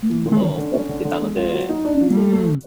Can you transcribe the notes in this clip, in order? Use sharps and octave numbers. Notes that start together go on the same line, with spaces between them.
E3
D#3
C#4
D3
C#4
D3
D3
G#3
F4
F#3
D#4
D4
F3
A3
A3